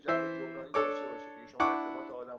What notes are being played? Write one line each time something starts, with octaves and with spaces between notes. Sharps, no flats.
E3 C5 E5
D4 A4 C#5 D6
D4 E4 F#5 C#6 D6